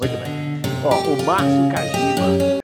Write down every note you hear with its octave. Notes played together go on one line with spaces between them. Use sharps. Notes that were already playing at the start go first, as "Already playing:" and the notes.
B2
D3
C3
G4
G4
F4
C#3
D#5
G4
F#2
C#4